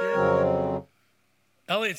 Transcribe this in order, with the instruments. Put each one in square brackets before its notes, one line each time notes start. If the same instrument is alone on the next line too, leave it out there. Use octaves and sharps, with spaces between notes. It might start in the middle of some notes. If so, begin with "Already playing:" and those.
Already playing: [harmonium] A#4 C#5
F2 C#3 F#3 C4